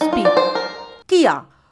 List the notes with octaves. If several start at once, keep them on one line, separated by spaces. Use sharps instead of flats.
D#4
F4
D5
C5
A#4